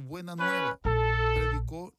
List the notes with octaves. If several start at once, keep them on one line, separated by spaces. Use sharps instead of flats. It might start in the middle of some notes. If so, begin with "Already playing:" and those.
C#4 B4
A#1 A4